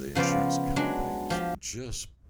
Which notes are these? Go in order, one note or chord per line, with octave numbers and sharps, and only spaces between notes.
C#3 F3 B3 C5 D5
F#3 G#3 D4
F3 G4